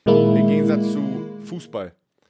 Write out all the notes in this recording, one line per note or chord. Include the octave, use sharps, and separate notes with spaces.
A#2 D#3 G#3 A#3 E4